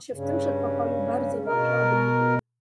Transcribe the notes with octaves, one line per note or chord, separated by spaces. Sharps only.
G2 C#3
B2 A#4